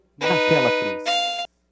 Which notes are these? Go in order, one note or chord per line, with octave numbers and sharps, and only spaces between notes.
D#4 B4
F5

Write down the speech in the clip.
naquela cruz.